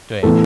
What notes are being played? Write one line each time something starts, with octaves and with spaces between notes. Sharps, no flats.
A2 E3 B3 A4